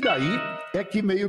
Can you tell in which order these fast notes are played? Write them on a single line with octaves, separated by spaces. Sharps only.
C#5 F#5 E5 A#4 D#5